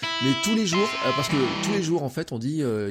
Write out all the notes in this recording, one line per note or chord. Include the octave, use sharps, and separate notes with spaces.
E4
E5 C6
G2 E3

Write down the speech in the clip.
mais tous les jours euh, parce que tous les jours en fait on dit euh,